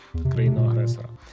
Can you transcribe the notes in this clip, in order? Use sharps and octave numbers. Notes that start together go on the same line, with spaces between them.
E2
C3
B2
C3
A#2